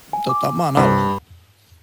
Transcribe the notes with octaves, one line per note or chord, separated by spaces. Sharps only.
G#5
G#5 D6
C2 G2